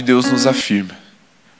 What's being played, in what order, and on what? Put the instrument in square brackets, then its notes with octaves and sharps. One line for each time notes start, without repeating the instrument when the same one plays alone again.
[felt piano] B3 [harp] C#4
[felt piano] B3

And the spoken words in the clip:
Deus nos afirma,